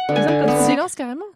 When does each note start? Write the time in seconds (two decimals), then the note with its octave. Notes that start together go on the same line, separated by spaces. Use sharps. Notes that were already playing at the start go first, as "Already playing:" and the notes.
Already playing: F#5
0.09 D3
0.16 G#5
0.28 D3
0.48 B3